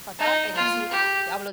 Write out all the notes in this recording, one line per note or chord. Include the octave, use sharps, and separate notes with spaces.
D#4
F4
G4